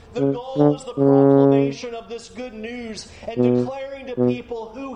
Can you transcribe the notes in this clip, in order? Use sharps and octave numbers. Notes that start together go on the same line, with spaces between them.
C#3
D3
C#3
B2
B2